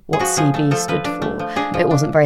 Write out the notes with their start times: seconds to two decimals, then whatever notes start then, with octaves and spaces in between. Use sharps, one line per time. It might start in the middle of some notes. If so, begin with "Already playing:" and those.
0.13 G#4
0.19 F3 F#4
0.37 F3 G#4
0.54 A3 A4
0.71 F3 A4
0.88 F3 B4
1.05 D4
1.22 A3
1.39 F3
1.56 D4 G#4
1.74 F3
1.91 D4